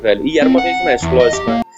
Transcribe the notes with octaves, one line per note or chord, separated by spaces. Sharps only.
C4
F#5
E2
D#5
G4
A#3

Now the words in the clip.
velho. E era uma vez no México, lógico, né?